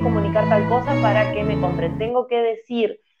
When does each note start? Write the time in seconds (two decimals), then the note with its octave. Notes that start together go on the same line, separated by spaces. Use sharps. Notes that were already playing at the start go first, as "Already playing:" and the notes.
Already playing: F#2 E3 A3 E4
0.35 A2 E3 A3 B4
0.86 B2 G#3 D#4 C#5
1.37 E2 C#3 G#3 A4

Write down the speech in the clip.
comunicar tal cosa para que me compren, tengo que decir